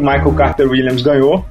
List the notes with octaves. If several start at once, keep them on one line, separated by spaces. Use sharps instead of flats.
D#2